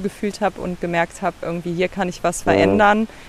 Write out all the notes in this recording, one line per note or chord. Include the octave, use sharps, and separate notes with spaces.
G2